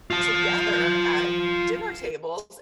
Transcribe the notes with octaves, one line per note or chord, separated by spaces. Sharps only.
F4 A5